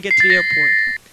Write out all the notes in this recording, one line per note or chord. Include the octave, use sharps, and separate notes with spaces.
C7
A6
A#6